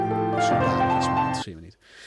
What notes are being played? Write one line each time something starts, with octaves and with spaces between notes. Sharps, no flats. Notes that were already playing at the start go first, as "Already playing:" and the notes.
Already playing: A2 F3 G4
A4
D5
F5
F2 C3 F3 D5
C5
G5
A5
C6
A5